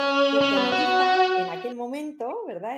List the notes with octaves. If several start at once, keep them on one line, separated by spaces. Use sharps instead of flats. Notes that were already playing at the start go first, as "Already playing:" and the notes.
Already playing: C#4
C#4
B3
F#4